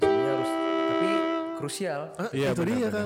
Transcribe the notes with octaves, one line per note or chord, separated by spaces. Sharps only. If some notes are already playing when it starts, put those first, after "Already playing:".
E4 G4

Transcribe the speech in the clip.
semuanya harus tapi krusial. Ah, Iya, itu dia kan.